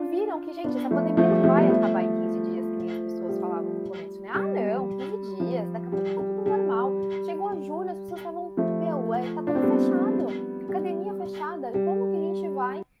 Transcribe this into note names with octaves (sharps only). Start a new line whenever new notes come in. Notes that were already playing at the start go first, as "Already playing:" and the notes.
Already playing: D4 F4
B3 D4
F3 A3
F3 A3
G3
F3 A3
G3 B3
F3 A3
G3
G3
F3
G3
G3
G3
G3
F3 A3
D4
C4
G3 B3
G3
G3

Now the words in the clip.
viram que, gente, essa pandemia não vai acabar em 15 dias, que nem as pessoas falavam no começo, né? Ah, não, 15 uhum. dias, daqui a pouco tá tudo normal. Chegou julho, as pessoas estavam, meu, é, tá tudo fechado, academia fechada, como que a gente vai